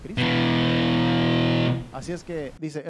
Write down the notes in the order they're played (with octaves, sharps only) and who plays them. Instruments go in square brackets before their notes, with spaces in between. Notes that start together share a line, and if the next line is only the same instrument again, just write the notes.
[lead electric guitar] B2 E3